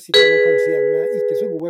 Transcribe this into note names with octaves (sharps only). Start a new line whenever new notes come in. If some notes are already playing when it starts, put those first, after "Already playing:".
G#4 B4